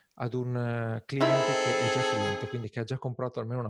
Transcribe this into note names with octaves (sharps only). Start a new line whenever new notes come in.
D#3 C4 E4 G#4 A4 B5